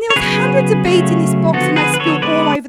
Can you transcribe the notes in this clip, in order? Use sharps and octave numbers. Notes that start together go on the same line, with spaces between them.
C#5
C#3 F#3 B3 G#4 B4
C#3 F#3 A3 C#4
D3 F3 B3 F#4 A4
G#4 B4
B4
A4 C#5
D3 G#3 B3 B4 D5